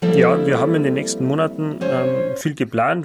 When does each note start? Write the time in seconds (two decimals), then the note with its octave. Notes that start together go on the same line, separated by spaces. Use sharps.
0.02 F3 G3 A#3 C4 E4 A4
1.81 C#4 C5 C#5